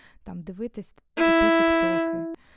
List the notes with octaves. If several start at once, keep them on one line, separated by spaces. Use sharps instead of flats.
E4